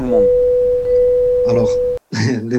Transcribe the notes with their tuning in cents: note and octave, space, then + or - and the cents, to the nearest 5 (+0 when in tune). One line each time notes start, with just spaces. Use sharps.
B4 +5
B4 +5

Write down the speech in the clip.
le monde? Alors, les